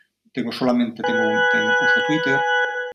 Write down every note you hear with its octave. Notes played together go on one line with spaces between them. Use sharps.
B4 G#5 F#6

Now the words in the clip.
tengo solamente tengo un, tengo, uso Twitter,